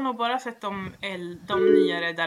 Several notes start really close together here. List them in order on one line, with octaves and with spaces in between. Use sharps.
F#4 A4 G#4 D4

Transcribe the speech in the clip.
nog bara sett de, de nyare där